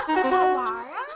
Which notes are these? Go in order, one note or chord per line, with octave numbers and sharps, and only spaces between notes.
D#4
F#4
C4
F#4